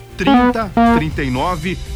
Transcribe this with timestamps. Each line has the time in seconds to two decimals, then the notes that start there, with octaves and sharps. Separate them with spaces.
0.27 C#4
0.34 B3
0.77 A#3